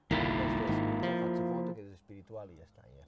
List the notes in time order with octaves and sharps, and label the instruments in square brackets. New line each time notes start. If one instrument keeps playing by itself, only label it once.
[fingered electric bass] G1 C2 D#3 [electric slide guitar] A#3 E4 F4
[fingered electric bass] G#1 G#2 D#3
F3